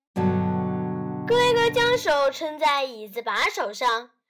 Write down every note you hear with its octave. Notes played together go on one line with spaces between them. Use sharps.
G2 B2 D3 F#3